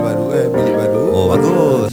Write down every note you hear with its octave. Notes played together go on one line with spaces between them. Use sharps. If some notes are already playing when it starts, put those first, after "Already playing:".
Already playing: D3 F3 C4 D5 A5
C5
A#4
G3 A#3 D#4 C5
C5
D#5
C5
A4
A#4
A#4
D3 G3 A#3 A4
C5